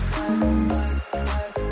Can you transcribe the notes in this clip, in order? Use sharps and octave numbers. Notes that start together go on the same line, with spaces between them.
D#4
A3
D#4